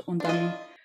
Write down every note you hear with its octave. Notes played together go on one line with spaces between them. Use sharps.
D4 E4 F4 D#5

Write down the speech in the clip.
Und dann